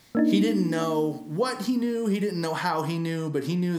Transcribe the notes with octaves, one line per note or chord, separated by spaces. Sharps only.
A#3 D4 D#4